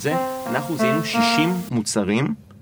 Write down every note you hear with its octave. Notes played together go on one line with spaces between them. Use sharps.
C4
A#3
A3
A#3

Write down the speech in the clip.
זה, אנחנו זיהינו 60 מוצרים,